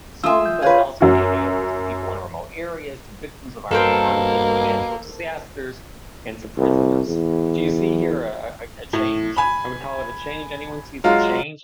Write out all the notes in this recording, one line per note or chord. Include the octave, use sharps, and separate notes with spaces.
F4 E5 G#5 D#6 E6
G6
F4 G#4 B4 C#5 F5
F#2 F#4
G2 B2 A#3 A4 A#4 C5
C2
E2
A2
G#5 B5
F#3 G#3 F4 F5